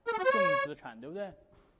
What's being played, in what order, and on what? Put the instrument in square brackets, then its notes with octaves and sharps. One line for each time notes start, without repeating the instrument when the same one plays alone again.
[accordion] A#4
A4
F#4
C5
C#5